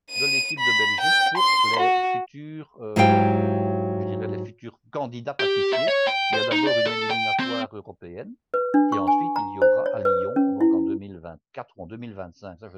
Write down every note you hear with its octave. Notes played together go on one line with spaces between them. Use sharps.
D#7
B5
G5
C6
F#4
G#2 F#3 E4 G4 F5 G5
G4
E5
C#5
G5
C5
D#4
D5
A4
G5
C4
B4
D4
C#6
G#5
A#5
C5
C#5
B4
C#4
E4